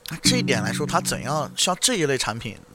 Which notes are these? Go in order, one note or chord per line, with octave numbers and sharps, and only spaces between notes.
C3 F#3 D4